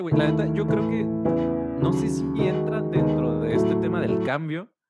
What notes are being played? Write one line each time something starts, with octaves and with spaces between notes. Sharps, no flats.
D#2 D#3 A3 E4
A2 E3 A3 E4
E2 C#3 E3 B3 E4
D#2 C#3 F#3
D#3 G#3 D#4 F#4
D#2 D#3 G#3 B3 D#4
A2 F#3 A3
A2 F#3 A3